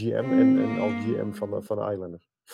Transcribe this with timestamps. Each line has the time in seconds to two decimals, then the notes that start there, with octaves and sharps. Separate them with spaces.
0.20 C4
0.60 A#3
1.02 G#3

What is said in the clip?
GM en, en als GM van de, van de Islanders.